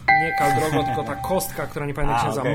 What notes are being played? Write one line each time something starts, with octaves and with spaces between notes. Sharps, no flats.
G5 B6 C7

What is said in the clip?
nie Kal Drogo, tylko ta kostka, która nie pamiętam jak się nazywa, okej.